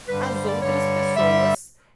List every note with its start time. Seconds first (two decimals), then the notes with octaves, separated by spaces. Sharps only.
0.08 G2 D3 G3 B4
0.21 C5
0.35 C5
0.48 D5
0.62 G2 D3 G3 C#5
1.16 G2 D3 G3 E5